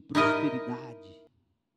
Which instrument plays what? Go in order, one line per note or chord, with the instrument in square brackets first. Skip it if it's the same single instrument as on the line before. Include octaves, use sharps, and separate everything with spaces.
[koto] D#4 E4 A#4 D#5